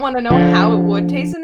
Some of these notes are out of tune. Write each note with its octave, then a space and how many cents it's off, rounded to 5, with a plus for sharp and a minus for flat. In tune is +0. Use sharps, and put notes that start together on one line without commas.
D3 -25 F3 +0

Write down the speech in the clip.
want to know how it would taste in